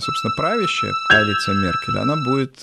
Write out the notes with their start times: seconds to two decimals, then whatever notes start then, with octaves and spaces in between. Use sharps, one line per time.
0.03 E6
1.10 G6 G#6 F7